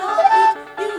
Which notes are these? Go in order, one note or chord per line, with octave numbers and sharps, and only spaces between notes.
E5
G5
A5